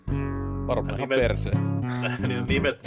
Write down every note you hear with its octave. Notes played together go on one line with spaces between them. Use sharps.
F#1 C#3
G#1
G#2 C#3 F3 C#4
B2
G2 B2
D1 F2 E3 G3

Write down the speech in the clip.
Varmaan ihan nimet, perseestä. niin nimet